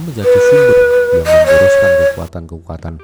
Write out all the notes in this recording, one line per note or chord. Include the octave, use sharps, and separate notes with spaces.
B4
D#5
C#5